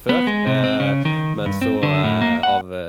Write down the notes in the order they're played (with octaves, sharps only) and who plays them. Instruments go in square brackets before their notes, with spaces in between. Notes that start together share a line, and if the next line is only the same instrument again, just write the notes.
[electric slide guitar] B3
G#3
C3
C4
C#3
D#3
G2
C4
D3
A2
A#3
F#5